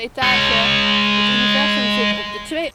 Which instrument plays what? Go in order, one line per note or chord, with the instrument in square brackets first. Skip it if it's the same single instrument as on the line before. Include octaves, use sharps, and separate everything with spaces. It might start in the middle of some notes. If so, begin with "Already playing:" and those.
[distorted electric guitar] G#3 C#5